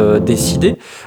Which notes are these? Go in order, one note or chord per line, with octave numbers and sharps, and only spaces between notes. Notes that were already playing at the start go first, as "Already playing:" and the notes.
Already playing: F2
E3 A3 C4 E4
F2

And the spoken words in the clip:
décidé